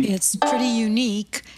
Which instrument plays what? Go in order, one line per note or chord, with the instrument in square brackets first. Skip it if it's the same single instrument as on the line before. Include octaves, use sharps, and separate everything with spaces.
[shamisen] D4 G4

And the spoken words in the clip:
It's pretty unique.